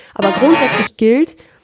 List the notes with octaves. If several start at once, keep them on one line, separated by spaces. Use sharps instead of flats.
D#4 F4
F#2
A2 C#3
C3 G3 G#4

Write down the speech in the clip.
Aber grundsätzlich gilt,